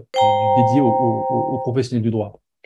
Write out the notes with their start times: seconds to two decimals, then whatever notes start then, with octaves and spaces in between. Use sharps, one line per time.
0.14 C5 G5 A#5